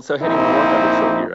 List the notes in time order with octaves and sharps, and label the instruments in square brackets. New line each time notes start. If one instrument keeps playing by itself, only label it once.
[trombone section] A#1 A#3 C4 D#4 E4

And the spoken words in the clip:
so heading north out of Trogir,